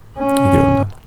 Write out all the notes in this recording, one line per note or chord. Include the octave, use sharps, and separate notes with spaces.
C#4